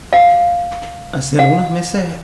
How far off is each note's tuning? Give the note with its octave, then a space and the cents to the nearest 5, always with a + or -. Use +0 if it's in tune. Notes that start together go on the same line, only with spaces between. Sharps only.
F5 +5
F5 +35